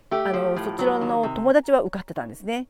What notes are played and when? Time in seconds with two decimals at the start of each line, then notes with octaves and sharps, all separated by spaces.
0.11 A3 G4
0.33 F3
0.56 A2
0.79 F#3
1.01 D#3
1.23 C3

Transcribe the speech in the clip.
あのそちらの友達は受かってたんですね。